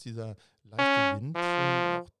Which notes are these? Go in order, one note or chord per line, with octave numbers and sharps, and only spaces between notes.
C#4
F3